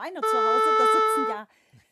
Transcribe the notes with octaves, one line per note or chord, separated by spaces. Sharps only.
A4